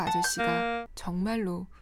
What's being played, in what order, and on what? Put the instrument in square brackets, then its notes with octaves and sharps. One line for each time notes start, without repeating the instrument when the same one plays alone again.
[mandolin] F#5 A5
G6
[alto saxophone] A#3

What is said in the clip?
아저씨가 정말로